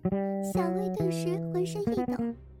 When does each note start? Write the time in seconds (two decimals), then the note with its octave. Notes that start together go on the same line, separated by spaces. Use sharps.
0.05 F#3
0.12 G3
0.55 F#3
1.00 E3
1.87 A#3
1.97 B3
2.08 B3
2.19 A#3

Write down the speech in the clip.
小薇顿时浑身一抖，